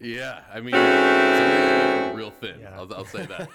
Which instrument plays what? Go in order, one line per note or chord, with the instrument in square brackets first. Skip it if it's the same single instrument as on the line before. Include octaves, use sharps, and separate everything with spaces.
[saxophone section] G#2 E3 A3 C4 C#4 F#4